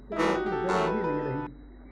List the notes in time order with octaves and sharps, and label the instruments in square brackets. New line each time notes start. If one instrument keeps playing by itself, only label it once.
[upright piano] E4
[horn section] F#2 E3 A3 [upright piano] D#4
[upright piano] G4
F#4
G4
A4
[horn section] F#2 F#3 A3 [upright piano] A4
[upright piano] B4
B4